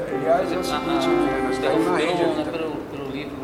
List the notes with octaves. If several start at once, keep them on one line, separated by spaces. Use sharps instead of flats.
C4 G4
F4
G4
G4
A4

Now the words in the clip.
aliás, é o seguinte, ah, né, nós caímos na rede ali né, pelo, pelo livro